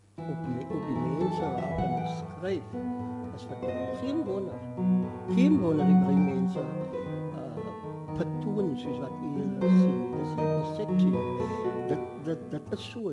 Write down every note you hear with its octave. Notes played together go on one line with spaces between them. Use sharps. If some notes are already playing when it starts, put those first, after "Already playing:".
E3 E4
C4 E4
A3
D#4
E3
E3 A4
F#5
E3
E5
E3
F#5
A2 G5
A2
A2
B3
A2
A2
B2 F#5
C5
D#5
C4
C5
B2
D#5
B2 C5
B2
F#3
A2
F#3
A2
F#3 F#5
F#3
G5
F#3
D#3 C5
C4
B4
D#3
D#3
A3
D#3
D#3
B3
B3
D#3 B4
B3
G3
F#3 C5
B3
D#3
D#3 D#5
D#3
F#3
B2 B4
A3 A4
B2 F#4
A3 G4
B2
A3
A2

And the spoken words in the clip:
op my, op die mense waarvan ek skryf as verdom. Geen wonder. Geen wonder die brein mense uh patoen soos wat hulle sien. Dis nie persepsie nie. Dit dit dit is so,